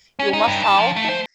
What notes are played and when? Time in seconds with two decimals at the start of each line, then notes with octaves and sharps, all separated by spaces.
0.19 C#4
0.33 D#4
0.48 G2
0.63 A5
0.77 F3
0.96 A3
1.09 C5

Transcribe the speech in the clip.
e uma falta,